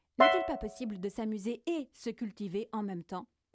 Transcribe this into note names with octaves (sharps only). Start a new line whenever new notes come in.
C#5 E5 F#5 C6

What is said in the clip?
n'est-il pas possible de s'amuser et se cultiver en même temps?